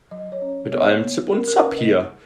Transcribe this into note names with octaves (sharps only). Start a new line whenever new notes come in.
F#3 D#5
C#5
C#4
B3 C#5
B3
C#4 A#4
A#4
C#4 B4
D#5